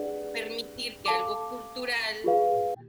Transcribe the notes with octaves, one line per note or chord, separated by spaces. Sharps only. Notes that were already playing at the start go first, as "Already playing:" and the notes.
Already playing: D4 G#4 B4 D5 F#5
A4 F5 A5 D6
F4 G#4 B4 F5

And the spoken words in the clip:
permitir que algo cultural